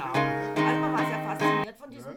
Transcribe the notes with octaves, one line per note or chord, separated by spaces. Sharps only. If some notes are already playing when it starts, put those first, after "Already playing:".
C#3 G#3 D#4 A#4
D#3 G#3 C4 D#4
D#3 G#3 C4 D#4
D#3 G#3 C4 D#4